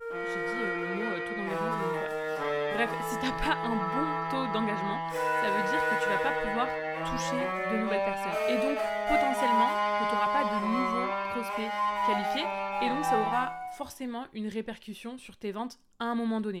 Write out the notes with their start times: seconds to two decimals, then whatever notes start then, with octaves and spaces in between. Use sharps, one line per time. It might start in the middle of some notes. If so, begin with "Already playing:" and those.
Already playing: A#4
0.12 F3
1.48 E3 B4
1.71 A4
1.78 A#4
1.94 D#3
2.08 A#4
2.38 D3 A4
2.69 G#4
2.85 E3
2.90 A#4
2.99 A4
5.11 D#3 B4
6.94 E3 C5
7.25 C#5
7.40 F#3
7.54 D5
7.84 G3 D5
8.30 A3 D#5
8.76 G#3 E5
9.06 F5
9.36 B5
9.67 C6
10.58 F#3
11.03 G3
11.49 G#3 C6
11.95 B5
12.12 F#5
12.22 G5
12.31 G#5
12.40 G3 A5
12.71 G#5
12.86 E3
13.01 G5
13.32 F#5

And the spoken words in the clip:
j'ai dit euh, le mot euh, taux d'engagement combien de fois là? Bref, si t'as pas un bon taux d'engagement, ça veut dire que tu vas pas pouvoir toucher de nouvelles personnes. Et donc potentiellement que tu n'auras pas de nouveaux prospects qualifiés. Et donc ça aura forcément une répercussion sur tes ventes à un moment donné.